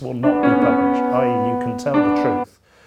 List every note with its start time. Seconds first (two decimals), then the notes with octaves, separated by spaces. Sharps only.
0.23 B3 D4
0.43 C#4
0.62 C#4
1.94 B3 D4